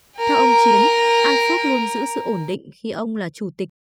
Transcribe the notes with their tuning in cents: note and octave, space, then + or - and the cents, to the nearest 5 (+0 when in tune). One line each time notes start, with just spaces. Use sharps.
A#4 +0 G5 +40